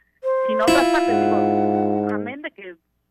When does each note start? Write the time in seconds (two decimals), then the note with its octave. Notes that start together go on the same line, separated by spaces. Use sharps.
0.24 C5
0.68 E4 F4
1.09 G#2 F#5